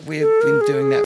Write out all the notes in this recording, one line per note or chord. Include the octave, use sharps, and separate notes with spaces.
A4
A#4
G#4
A4
G#4